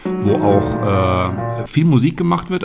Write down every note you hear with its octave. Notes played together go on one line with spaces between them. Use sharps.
F#3
D#3
A2
A#2
A#2
A#2
A#2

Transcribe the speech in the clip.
wo auch äh, viel Musik gemacht wird.